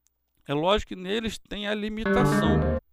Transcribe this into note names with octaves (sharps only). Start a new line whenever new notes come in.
G3
D3
G#3
D#2
C5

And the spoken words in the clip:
é lógico que neles tem a limitação